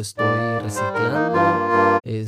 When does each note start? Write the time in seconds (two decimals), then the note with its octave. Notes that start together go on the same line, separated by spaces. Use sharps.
0.18 G#2 D5
0.37 A#3
0.56 G#2
0.75 G3 C5
0.94 G#2 A#4
1.14 A#3 D#4
1.33 G2 F4
1.52 A#3
1.72 G2